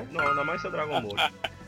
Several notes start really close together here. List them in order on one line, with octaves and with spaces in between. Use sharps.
F6 C7 D#6